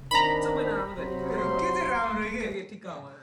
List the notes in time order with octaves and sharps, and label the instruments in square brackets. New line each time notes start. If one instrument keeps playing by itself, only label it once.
[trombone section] D#3 C4 D4 [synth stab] A#5 B5
[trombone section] C3 F#3 C5
[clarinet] C6